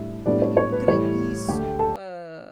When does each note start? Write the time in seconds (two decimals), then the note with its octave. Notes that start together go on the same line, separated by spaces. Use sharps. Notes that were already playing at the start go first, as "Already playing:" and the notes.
Already playing: A2 G3 D4 E4 E5
0.26 A2 G3 B3 D4 D5
0.42 C#5
0.57 C#5
0.72 B4
0.87 A2 E3 G3 C#5
1.48 D2 D3 A3 G4 G5
1.79 A4 A5